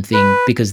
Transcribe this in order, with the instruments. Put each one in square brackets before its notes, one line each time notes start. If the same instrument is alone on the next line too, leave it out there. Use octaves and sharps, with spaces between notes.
[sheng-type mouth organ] B4